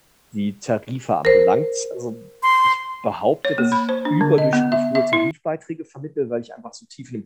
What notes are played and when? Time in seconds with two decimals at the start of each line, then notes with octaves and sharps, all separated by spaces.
1.25 A#4 C5
2.43 C6
3.45 C#5
3.58 A#3
3.72 B5
3.89 C5
4.05 D4
4.21 D3
4.38 D#5
4.53 B3
4.72 E5
4.95 E5
5.13 E4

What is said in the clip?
die Tarife anbelangt. Also ich behaupte, dass ich überdurchschnittlich hohe Tarifbeiträge vermittle, weil ich einfach so tief in dem